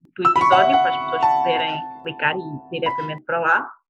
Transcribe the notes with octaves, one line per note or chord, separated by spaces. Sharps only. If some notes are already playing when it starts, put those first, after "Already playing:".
E6
B5
C#6
F#5
E5
F#5
A5
A5
B5